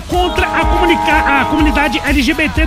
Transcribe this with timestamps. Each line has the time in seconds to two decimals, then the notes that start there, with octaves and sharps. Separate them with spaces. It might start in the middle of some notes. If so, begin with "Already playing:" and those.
0.18 G#3 A3 D#4 G#4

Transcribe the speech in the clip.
contra a, comunica- a comunidade LGBT